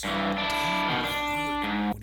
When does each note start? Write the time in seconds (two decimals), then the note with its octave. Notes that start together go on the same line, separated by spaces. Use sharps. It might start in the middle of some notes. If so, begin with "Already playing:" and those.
0.04 G2 E3
0.38 D4 E4
0.88 B2 D#3
1.05 D4
1.63 G#2